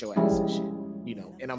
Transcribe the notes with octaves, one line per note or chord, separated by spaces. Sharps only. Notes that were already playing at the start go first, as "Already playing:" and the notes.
F3 G3 G#3 C#4 E4